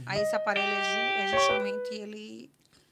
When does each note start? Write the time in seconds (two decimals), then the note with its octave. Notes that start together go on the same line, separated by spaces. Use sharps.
0.16 D#5
0.57 G4
1.33 C#5 C#6
1.49 B4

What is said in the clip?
Aí esse aparelho é, ju- é justamente ele